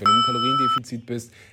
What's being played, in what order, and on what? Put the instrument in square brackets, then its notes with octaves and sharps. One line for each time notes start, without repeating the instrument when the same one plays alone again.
[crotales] E6